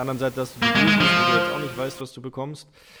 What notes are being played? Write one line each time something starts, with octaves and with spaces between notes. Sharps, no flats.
A#3
G#3
G#3
F3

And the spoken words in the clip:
anderen Seite hast du die Grizzlies, wo du jetzt auch nicht weißt, was du bekommst.